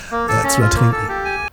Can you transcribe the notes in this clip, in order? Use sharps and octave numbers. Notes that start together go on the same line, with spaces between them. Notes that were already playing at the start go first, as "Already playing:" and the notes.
A#3
A4
C#4
F4
A#3
A4
G4
G#5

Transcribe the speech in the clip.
äh, zu ertrinken.